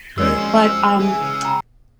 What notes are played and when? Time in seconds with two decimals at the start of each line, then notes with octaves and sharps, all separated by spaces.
0.18 D#3 G#3 A#3 C#4 F#4 D5 D#5 E6
0.35 F3 C4
1.00 E3 G#4
1.21 C#3
1.43 G5 A#5 B5